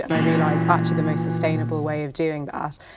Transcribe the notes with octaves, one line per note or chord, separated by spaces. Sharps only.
A#2 E3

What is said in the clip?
And I realise actually the most sustainable way of doing that